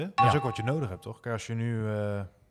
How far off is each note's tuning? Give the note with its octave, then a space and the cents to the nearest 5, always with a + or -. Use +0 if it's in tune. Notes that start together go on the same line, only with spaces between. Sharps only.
G5 +20 C#6 +0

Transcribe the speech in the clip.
Dat Ja. is ook wat je nodig hebt, toch? Kijk, als je nu, eh,